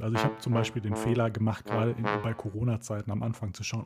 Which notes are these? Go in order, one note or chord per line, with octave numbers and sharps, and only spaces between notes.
A2
A2
A2
G#2
G#2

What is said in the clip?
Also ich habe zum Beispiel den Fehler gemacht, gerade bei Corona-Zeiten am Anfang zu schauen,